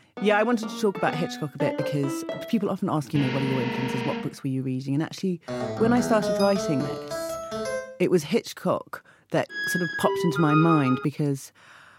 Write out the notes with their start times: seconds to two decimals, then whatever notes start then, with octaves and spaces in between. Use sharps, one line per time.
0.17 B3
0.63 A#3
0.95 A4
1.08 B3
1.60 D4
1.79 C5
2.03 E4
2.29 E5
3.15 G#3 A#3
5.48 B2
5.61 A2
5.77 C2
5.97 E2
6.22 G#3
6.40 D#6
6.56 A3
6.80 D3
7.11 E4
7.29 E5
7.52 A3
7.65 C5
9.52 G#6
10.04 G4 B5
10.36 G#4 D#6 F6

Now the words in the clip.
yeah, I wanted to talk about Hitchcock a bit because people often ask, you know, what are your influences? What books were you reading? And actually, when I started writing this, it was Hitchcock that sort of popped into my mind because